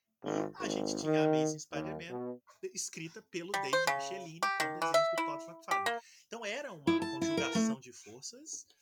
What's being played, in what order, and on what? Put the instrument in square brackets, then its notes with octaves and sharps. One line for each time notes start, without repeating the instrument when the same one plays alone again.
[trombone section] G#1
G#1
D#3
D#2
B2
[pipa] G3
C5
C#3
G4
D#3
E3
E5
E4
G4
A#3
[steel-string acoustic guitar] E4
A5
E4
A#4
A3